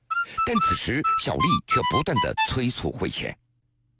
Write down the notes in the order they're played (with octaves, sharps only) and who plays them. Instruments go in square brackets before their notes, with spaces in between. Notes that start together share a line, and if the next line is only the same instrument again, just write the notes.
[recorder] E6
F6
E6
D6
E6
E6
C6
D6
E6
B5
C6
B5
A5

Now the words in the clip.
但此时小丽却不断的催促汇钱。